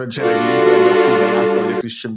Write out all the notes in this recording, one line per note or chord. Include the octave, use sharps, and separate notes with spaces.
G3 D4 F4 F#4 A4